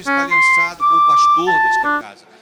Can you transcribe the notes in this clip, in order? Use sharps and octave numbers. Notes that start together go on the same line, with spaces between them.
C#4
C6
D6
A5
D4